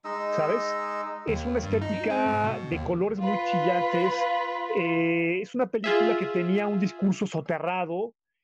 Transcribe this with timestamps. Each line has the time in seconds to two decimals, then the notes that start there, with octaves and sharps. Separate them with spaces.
0.04 G#3 D#4 D#5 E6
1.27 D#2
1.63 G2
1.82 D#4
2.10 C4
2.26 G#2
2.44 B2
2.72 D#2
3.18 F4 B4
5.84 F4 G#4 E5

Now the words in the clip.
¿sabes? Es una estética de colores muy chillantes. es una película que tenía un discurso soterrado,